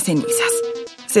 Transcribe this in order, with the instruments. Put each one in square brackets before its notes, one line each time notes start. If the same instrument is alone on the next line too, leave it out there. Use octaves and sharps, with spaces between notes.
[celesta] A#4